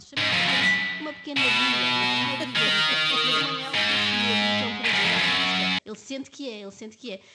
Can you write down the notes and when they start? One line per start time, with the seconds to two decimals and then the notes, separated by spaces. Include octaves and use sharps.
0.18 G#2
0.33 F2
0.47 F#2
1.37 B2
2.56 D#3
3.74 G#2
4.93 F#2
5.05 F2
5.17 F#2